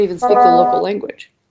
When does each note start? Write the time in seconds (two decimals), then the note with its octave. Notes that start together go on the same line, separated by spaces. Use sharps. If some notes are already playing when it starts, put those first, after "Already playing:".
0.23 B3
0.29 G#3
0.35 B3